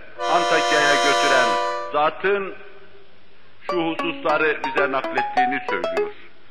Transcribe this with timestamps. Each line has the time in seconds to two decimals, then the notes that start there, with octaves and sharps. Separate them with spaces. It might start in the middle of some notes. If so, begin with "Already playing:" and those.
0.19 F4 B4 D5
3.69 D5
3.99 C#4
4.29 E4
4.64 A#5
4.77 G4
5.04 E4
5.18 G#5
5.37 F#5
5.68 B4
5.84 E5
5.97 G#4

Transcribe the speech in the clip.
Antakya'ya götüren zatın şu hususları bize naklettiğini söylüyor.